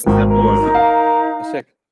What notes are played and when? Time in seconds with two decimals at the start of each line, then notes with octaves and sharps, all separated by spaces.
0.07 G#1 D#3
0.30 A#4
0.60 D#4
0.74 F5